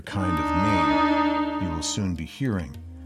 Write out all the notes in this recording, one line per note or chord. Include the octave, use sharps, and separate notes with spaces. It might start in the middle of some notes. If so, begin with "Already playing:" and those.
D4 D#4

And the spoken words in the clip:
kind of name you will soon be hearing